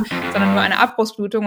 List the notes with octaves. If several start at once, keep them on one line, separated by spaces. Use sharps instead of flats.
F2
F2
G2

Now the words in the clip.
mhm. sondern nur eine Abbruchsblutung.